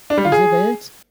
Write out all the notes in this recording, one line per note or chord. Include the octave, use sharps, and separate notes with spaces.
D4
G3
F4
G#4